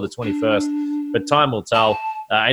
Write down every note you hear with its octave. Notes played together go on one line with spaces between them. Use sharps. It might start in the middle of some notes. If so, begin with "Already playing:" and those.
D4
A5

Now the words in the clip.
the 21st, but time will tell. Uh, I